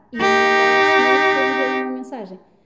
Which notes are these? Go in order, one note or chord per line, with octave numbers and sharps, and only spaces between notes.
D#4 G4